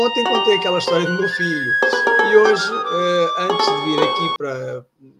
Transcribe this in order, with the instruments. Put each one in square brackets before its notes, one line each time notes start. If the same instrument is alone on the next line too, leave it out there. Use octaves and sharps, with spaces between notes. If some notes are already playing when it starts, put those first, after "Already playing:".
Already playing: [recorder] A#5
[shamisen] F#4
G4
[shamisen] C5 [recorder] C6
[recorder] F#6
G#6
A6
G#6
[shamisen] C5
[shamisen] B4 [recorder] G#6
[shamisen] A#4
A4
[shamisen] G4 [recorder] G6
[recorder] E6
F6
D#6
D6
[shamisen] G#4 [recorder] C#6
[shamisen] A4
G#4
B4
C5